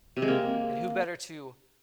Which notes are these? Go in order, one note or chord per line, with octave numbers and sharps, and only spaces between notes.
C3
G#3
A#3